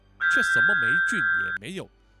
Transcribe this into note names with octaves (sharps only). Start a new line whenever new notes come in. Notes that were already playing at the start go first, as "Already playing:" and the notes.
E6 F6 G6 G#6 B6